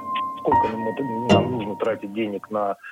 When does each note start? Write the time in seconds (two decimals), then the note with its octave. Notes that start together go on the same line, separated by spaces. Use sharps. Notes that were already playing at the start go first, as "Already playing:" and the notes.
Already playing: C6
0.52 A#5
1.30 G2 D#3 A#3 F4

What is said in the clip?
сколько нам, нам нужно тратить денег на